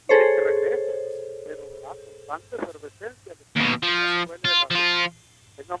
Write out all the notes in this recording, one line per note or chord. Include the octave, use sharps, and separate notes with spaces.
G#4 A4 C5 C#5
D#2 B2
F3
F4
F3 F4